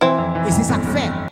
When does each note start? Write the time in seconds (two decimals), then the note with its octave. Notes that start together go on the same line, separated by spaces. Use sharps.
0.01 E3 C4 E4
0.18 F2
0.35 E3
0.52 F2
0.69 G1
0.87 G1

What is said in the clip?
Et c'est ça que fait.